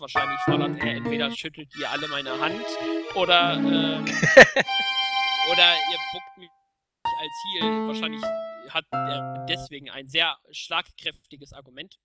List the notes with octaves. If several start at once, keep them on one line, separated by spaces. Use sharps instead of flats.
F#5 C#6 D#6 A6 C#7 D7
D3 D#3 F3 E4
A#2 A#6 B6
A#3
D6 E6 F#6 A6 A#6
E4 G#4 D#5 E5
A#4 D6
D#3 A3 C#4
E6 A6
G5 C6
A#5
A3
E5
C3 F5 E6